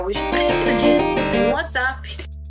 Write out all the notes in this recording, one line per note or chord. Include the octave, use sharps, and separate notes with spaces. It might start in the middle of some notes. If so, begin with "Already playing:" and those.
G2 D#4 G4
D4 F4
D3 F3 C4 D#4
A#3 D4
F2 D4 F4
D#4 G4
D3 G3 C4 D#4
A#3 D4